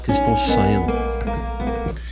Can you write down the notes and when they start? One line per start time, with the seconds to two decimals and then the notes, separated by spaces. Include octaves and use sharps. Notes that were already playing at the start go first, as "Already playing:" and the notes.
0.09 C#4 D#4
0.47 B3 A#4 D#5 G#5
0.88 A#3 A#4
1.27 A#3 F5 A#5
1.60 B3
1.67 A#3 A#4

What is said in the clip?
que eles estão saindo?